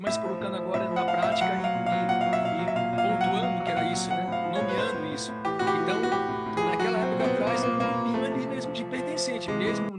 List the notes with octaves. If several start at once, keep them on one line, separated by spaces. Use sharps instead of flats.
A2 E5
F3
A2
F3
A2 E5
F3
F#5
F3 F5
A2 E5
F5
F#3 F#5
F#3
F5
A#2
F5
F#3
A#2 F#5
F#3 F5
E5
A#2 F5
F#3
E5
A#2 F5
A#2
F5
F#3
F#5
F#3
F#3 F5
F#3
F5
A#2 F#5
F#3
F3 F#5
A2 F5
F3
C#5
A2
B4
A2 C5
A2
A2
A2
E3 G4
A2 F#4
G4
E3
F#4
E3
F#4
A2 G4
A2
A2
G#4
E3
F#3 F#4
F#3
C4
A#2
C4
B3
A#2
A#2 A#3
B3
A#2 A#3
A#2 A#3
A#2
F3 A3
C3
F3
F3
F3
F3
F3
F3
C3 G#3
E3 G#3